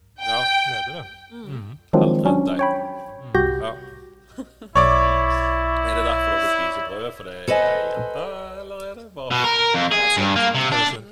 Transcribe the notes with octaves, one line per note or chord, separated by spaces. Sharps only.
G5
D#3 F3 F#3 G#3 C4 D4
F#3 C#4 D4
C#5 G5 B5
C2 F#4 G4 G6 A#6
B1 E4 C#5 D5 C#6 D6
A4 B4 C5 D#5 G#5
B2
A#4
F2
G#4
G2
A#3
C3
D4